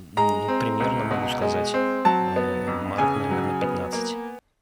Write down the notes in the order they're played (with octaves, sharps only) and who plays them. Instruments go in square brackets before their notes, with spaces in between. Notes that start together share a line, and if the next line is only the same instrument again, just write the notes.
[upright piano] G#3 A#5
C4
C#2
B2
G#3
C4
F#3 A5
B3
F2
C#3 G#5
F#3
B3
A#3